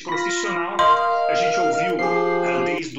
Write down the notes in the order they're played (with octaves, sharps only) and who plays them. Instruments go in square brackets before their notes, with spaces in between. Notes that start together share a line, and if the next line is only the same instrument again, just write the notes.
[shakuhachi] F4 [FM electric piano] B5 A#6
[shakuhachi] A#4 [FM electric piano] D#5 [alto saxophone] F5 [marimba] C6
[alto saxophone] F3 [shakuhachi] G4 [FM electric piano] G#4 C7